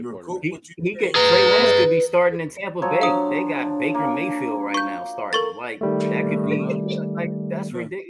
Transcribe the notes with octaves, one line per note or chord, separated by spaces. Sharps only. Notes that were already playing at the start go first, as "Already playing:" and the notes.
G#4 B4 A#5
F3 F#3 C#5
D4 F5 D#6
A#3
C#6 G6
A4 A#4 C#6 A6
D#3 G3 A3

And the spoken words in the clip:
a You're quarterback. He, what he could. Trey Lance could be starting in Tampa Bay. They got Baker Mayfield right now starting. Like that could Uh-huh. be like that's Yeah. ridiculous.